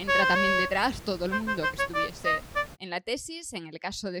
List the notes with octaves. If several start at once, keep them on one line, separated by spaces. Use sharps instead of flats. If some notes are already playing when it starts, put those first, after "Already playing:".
C#5
C5
C#5
C5
C5
C5
C#5
D5
D#5
D5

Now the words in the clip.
entra también detrás todo el mundo que estuviese en la tesis, en el caso de